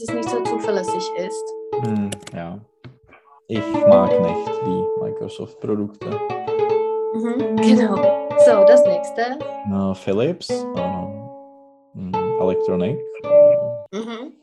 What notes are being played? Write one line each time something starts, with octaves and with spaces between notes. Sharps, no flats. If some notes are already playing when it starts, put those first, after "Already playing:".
E4
F#4
G#4
A4
A4
G#4
E4
D4
B3
C#4
B3
G#4
A4
F#4
G#4
F#4
A4
G#4
A4
A3
A3
B3
D4
C#4
D4
C#4
D4
C#4
C#4
B3
C#4
A4
D4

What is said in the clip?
es nicht so zuverlässig ist. Hm, ja, ich mag nicht die Microsoft-Produkte. Mhm. Genau. So, das nächste. Äh, Philips, äh, hm, Electronic oder Mhm.